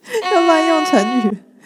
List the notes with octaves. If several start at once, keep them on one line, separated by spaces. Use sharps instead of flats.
F#4